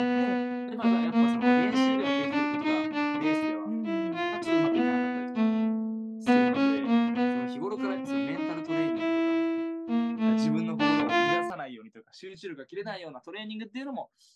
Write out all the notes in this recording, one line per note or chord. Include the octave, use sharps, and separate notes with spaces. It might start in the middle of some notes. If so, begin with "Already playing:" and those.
Already playing: B3
A#3
A#3
B3
C4
C#4
D4
D#4
D4
D#4
E4
F4
E4
B3
A3
B3
C#4
A#3
B3
C4
C#4
D#4
E4
E4
A#3
A3
D4
F4